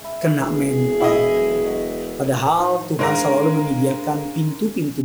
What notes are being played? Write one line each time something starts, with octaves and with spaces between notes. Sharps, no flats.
E1 G#4
E4 D#5
G#3 D4 A#4 C5 F5 A#6